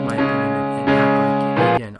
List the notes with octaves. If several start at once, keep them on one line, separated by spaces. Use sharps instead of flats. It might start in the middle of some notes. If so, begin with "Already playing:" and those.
Already playing: C#3 G#3 C#4
C#3 G#3 C#4
C#3 G#3 C#4
A#2 F3 B3 F4 G#4